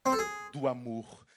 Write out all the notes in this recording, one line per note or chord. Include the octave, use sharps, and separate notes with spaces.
C4
A4
G#4